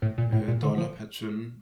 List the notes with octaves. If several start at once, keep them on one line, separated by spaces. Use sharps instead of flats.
A2
A#2
A2
A#2
D3
F3